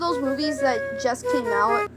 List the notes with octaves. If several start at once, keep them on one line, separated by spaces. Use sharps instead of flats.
B4
C#5
D#5
C#5
B4
A#4
G#4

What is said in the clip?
those movies that just came out